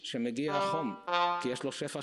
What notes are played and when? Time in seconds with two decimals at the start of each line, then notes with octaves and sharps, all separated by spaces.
0.49 G3
1.07 F3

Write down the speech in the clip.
שמגיע החום, כי יש לו שפע